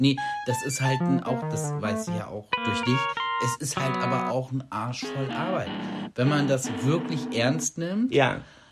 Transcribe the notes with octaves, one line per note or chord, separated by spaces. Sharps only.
G#5
A5
D7
A5
F3
A#3
D#3
D3
A3
F3
A#3 B4
A#4 C#5
A#4 C6
F#3 B3
C4 G#4
A#3 D#4 F4 F5
A#2 E3 G3 G#3 D4
F3 G3 A#3 D4 D#4 G4
B3 C4 D#4 A4 A#4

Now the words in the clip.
Nee, das ist halt ein, auch, das weiß ich ja auch durch dich, es ist halt aber auch ein Arsch voll Arbeit. Wenn man das wirklich ernst nimmt, Ja.